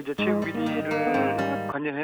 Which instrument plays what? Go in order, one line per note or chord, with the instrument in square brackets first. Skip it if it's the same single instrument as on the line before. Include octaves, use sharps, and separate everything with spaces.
[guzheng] G#2 [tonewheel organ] G#3
[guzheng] G3
[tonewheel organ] A#3
[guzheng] D#3
A#3
[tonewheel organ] B3
[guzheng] G#2 [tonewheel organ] C4
[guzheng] G3 [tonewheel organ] C#4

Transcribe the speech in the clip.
이제 채용 비리를 관련해